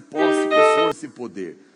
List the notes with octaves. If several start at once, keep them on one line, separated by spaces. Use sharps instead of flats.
D#4 G4
A4 D#5